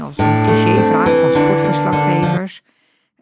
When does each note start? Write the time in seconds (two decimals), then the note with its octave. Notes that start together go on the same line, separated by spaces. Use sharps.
0.19 A2 D4
0.48 A3
0.76 C4
1.06 E3
1.35 D3 D4
1.64 A#3
1.92 D3
2.22 F3